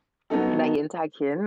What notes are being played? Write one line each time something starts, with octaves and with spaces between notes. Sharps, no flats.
F#3 B3 D#4 A4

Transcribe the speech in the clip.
da jeden Tag hin.